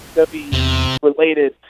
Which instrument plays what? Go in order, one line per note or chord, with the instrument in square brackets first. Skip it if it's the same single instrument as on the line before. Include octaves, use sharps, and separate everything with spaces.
[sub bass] E2 [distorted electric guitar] C3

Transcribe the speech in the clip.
WWE related,